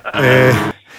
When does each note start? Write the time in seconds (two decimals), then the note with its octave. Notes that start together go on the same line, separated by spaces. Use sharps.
0.14 G#2
0.24 G2
0.35 G#2
0.44 D3
0.52 E3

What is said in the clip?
Øh,